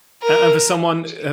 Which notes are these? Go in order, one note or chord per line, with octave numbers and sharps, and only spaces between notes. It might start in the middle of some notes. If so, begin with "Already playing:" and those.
A#4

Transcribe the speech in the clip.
And for someone,